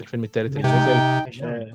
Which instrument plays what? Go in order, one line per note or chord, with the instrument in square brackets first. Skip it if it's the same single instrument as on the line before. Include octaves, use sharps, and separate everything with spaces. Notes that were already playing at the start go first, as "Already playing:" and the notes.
[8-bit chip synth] C3 [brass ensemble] D#4 G5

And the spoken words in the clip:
الفيلم الثالث اللي. نزل.